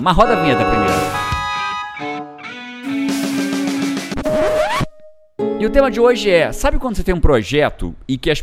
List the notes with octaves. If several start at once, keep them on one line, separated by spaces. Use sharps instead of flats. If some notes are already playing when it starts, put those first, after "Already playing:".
G2 D#3 C#5 F#5 E6
G#5 B5 D#6
D3
C#4
D#5
A3 C#4 G#4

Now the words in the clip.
Mas roda a vinheta primeiro. E o tema de hoje é, sabe quando você tem um projeto e que as